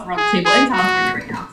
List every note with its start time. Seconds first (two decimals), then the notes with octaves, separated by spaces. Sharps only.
0.17 G#4
0.45 G#4
0.73 F#4